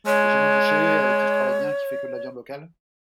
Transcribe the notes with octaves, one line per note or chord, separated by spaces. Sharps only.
G#3 C#5